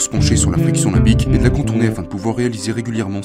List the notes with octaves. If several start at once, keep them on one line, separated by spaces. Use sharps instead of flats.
D#2 G#2 D3
C#3 E3
G1 C#2 B2 A3
F#1 B1 C3
A2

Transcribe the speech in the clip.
se pencher sur la friction limbique et de la contourner afin de pouvoir réaliser régulièrement